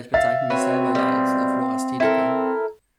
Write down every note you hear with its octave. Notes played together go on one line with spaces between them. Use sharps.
E5 F5 A6
C4 F#4 B4 C#5
B2 G3
C4 E4 A4 A#4